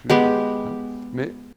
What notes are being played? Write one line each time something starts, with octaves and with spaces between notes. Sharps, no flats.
G#3 B3 G4